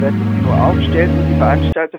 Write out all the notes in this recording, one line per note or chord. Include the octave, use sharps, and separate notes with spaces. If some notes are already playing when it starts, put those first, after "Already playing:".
Already playing: G#2 F#3 A#3
E2 D#3 A#3 C#4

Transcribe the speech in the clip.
wird jetzt nur aufstellten die Veranstalter,